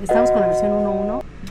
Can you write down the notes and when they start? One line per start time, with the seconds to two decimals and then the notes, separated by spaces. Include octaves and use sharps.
0.09 F#4 B4 D#5 F#5